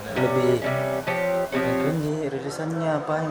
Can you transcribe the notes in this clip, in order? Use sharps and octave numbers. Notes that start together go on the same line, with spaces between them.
C3 G3 C#4
C3 G3 C#4
F3 C4 G4 C#5
F3 C4 G4 C#5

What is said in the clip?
lebih keren-keren ji rilisannya apa